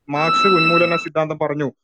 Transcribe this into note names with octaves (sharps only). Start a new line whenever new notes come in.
E6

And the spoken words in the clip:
മാർക്സ് ഉന്മൂലന സിദ്ധാന്തം പറഞ്ഞു.